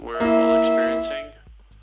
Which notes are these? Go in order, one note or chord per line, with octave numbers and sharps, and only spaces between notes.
A#3 E4 E5